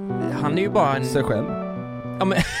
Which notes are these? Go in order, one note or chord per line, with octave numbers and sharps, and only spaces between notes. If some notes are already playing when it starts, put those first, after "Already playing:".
Already playing: G3
B2 F#4
E4
D4
G3
E4
B2
F#4
B2 A4
A3
D5
F#3 E5
D5
B2
B2